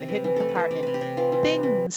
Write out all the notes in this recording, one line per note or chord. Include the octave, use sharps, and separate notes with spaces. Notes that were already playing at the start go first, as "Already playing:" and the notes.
Already playing: C3
E3
E3
A3 A4
B4
E3 C5
C3 D5
C3 B4
G4
C3
E3 F4
E3
G3
E3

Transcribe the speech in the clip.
the hidden compartment, things